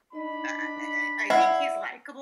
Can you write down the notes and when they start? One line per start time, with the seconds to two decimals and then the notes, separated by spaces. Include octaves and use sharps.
0.13 D4 D#4 D#5 B5
1.30 E4 D5 F#5